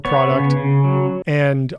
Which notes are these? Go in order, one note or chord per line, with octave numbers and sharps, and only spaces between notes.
B3 C#5
C#3
C#3
F#3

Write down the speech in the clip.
product. And